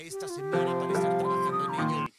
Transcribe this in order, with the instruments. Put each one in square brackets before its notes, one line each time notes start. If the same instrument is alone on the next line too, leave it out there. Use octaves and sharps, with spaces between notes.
[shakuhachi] G4
F4
G4
[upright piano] C3 F3
[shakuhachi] C5
[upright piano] G3
[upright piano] C3 F3 [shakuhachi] F5
[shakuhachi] C6
D#6
A#5
[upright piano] A#2 D#3 [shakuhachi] D#6
[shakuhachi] C6